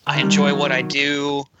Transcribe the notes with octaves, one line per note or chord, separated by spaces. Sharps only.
D3
D#3
G3
G2
F#3